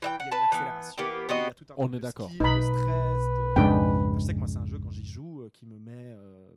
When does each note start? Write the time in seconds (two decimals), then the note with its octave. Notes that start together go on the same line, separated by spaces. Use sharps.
0.02 E3 E5 G5
0.20 F#5
0.32 B4 A5
0.52 E3 B3
0.98 A#3 B3 G4
1.29 B3 C4 F#4 D#5
2.40 B1 B2 D#4 B4 B5
3.56 F2 G#2 C#3 G#3 D4 G5